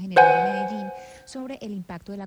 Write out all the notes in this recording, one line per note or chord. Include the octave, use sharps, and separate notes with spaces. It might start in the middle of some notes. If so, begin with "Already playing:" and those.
B4 C5 F#5 G#5